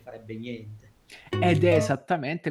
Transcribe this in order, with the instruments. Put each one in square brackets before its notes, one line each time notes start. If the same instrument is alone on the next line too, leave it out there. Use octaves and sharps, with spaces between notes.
[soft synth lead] G#2 [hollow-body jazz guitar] F#4
[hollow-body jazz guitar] A3 D#5